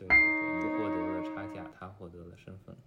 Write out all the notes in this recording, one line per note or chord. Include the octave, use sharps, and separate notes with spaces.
D#4 C#5 C7